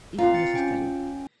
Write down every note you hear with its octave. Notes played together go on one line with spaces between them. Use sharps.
C4 F4 F5 A#5
A6 C#7
C#4 G5